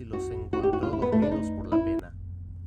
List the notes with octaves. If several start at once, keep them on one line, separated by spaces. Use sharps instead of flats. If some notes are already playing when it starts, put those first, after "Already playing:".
F#4
F#4
G4
F#4
F4
E4
B3
A3
D4
D#4
E4